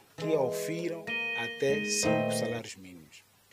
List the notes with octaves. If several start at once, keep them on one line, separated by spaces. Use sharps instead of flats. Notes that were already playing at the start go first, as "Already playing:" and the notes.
E3 G#3
A#3 A#6 D#7 G7
G#3 D#4
A#2 D#3 A3 B3 D#4 C5 E5 G5